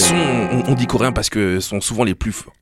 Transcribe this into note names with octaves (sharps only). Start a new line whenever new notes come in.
F3 F#3 C4 G4 G#4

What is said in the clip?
sont, on, on dit coréens parce que sont souvent les plus forts.